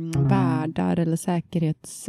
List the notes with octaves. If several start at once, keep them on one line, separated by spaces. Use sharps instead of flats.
C#3
C3
C3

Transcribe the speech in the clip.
värdar eller säkerhets...